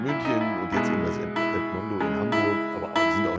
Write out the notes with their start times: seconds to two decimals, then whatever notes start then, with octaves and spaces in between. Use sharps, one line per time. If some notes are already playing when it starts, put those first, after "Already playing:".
Already playing: A#2 F#3
0.09 E4
0.25 D#4
0.41 E4
0.72 B2 G#3 E4
1.36 E4
2.00 C#3 G#3
2.32 E4
2.96 E4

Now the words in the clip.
München und jetzt eben das Ed- Edmondo in Hamburg, aber sind auch